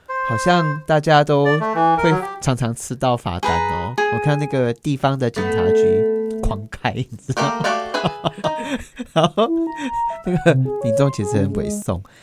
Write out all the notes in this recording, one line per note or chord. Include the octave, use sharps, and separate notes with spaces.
C5
D5
A3
E3
A#4
F#3
G4
G#4 B4 A#5
G#4
A3 B3
A3 A#3 G4 A#4
A3 F#4 G4 D5 F5
G#4 B4 E5 G#5
D#4
E4
A#5
E5
F#5
C3
G#4
C#5
C6
G#4
C#3
G#3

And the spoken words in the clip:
好像大家都会常常吃到罚单哦。我看那个地方的警察局狂开，你知道。然后那个民众其实很猥送，